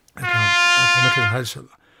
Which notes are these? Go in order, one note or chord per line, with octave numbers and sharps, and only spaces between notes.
F4